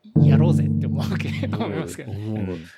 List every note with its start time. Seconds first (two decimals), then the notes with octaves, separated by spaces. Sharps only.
0.16 G2 D3 E3 A3 A#3